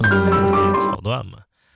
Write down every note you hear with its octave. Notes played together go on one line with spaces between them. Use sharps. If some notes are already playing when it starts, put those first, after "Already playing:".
G6
G3 F6
G3 E6
G4
G3 D6
G3 C6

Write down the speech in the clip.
嗯就是那个桥段嘛，